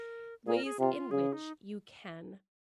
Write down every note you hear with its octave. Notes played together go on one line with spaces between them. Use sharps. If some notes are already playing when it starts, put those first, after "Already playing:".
Already playing: A#4
A#2 G#4
A#4
G#4
C3 F4
C#3 G#4
D#4